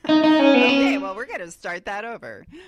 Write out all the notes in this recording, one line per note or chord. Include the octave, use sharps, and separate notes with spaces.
D#4
D#4
C#4
B3
C#4